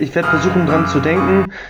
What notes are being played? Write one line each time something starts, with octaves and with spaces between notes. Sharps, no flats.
F#2 C#3 E3 D#6 F6
F#2 C#3 E3 D6 E6
F#2 C#3 E3 C#6 D#6